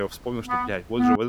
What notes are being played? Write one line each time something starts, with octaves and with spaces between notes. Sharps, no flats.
B3
B3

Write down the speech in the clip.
его вспомнил, что, блядь, вот же, вот,